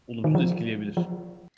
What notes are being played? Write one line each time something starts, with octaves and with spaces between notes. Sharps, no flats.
D#3
F3
F3